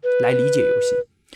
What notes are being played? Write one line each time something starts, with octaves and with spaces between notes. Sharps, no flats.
B4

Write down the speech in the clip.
来理解游戏。